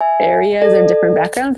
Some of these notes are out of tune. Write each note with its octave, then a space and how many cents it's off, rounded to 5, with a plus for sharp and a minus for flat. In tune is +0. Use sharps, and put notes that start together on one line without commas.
E5 +0 G#5 +0
A4 +0 D5 +45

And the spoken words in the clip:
areas and different backgrounds.